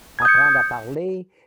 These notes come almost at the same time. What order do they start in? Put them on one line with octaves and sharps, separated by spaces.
G#6 D#6 G6 C#7